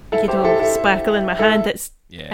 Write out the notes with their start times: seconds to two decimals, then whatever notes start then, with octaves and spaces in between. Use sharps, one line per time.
0.12 E4 A4
0.28 G4 C5
0.44 E4 A4
0.59 E4 A4
1.39 E4 A4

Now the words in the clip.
You know, sparkle in my hand. It's Yeah.